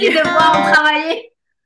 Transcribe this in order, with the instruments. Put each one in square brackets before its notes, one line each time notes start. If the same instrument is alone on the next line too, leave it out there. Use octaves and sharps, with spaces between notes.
[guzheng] F4
D#4
G3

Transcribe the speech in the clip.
les devoirs, on travaillait.